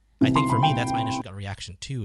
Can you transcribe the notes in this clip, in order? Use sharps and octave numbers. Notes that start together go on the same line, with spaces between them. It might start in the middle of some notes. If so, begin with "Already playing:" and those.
C2 C3 E3
C6
B5
G5